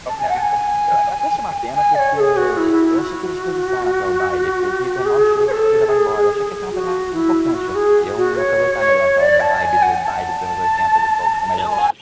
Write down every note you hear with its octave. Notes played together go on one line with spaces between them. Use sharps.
A5
G#5
F#5
A5
G#5
G#5
D5
C#5
A4
G#4
F#4
E4
F#4
G#4
C#5
A4
G#4
F#4
E4
F#4
G#4
F#4
C#5
C#5
D5
A5
G#5
F#5
A5
G#5